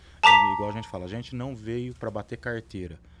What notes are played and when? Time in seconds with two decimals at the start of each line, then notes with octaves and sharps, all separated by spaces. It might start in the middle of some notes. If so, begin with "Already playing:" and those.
0.24 A5 A#5 D6 B6 F7